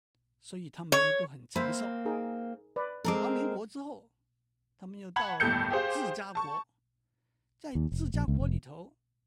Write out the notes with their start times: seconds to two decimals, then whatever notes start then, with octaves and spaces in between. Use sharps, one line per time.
0.92 C#5
1.56 A#3 C4 C5 E5 B5
2.05 D#4 G#4 A#4
2.76 B4 D5
3.04 G#3 C4 A4 A#4 D6
5.16 F#5 A5 B5 G#6 F#7
5.40 G1 D#2 A2 A4 G6 C#7
5.70 G4 G#4 C5 F5
6.35 A5 C#6
7.75 D#2
7.92 F1
8.14 A#1
8.28 C#2
8.40 F1